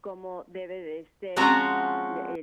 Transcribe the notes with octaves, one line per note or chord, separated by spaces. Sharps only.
F3 G#3 C4 C#4 F#4 A#5